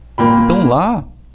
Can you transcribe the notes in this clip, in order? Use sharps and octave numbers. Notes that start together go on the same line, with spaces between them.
A#2 A#3 G5 B5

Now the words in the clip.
Então lá,